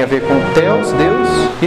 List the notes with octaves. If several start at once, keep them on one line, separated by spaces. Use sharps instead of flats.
F#2 D#3 A#4
G#2 D#3
D#2 D#3 F#4
D#2 D#3